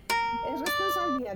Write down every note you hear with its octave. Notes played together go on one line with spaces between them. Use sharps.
A#4
D5